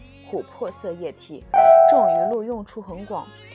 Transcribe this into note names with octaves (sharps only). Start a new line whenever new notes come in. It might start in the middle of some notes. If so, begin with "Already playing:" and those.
E5 F#5 G5